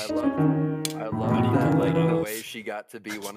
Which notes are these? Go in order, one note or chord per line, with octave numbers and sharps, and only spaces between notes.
D#4
C#4
D#3
A2
B2
A2
B2
C#3
E3
D#3
E3
E3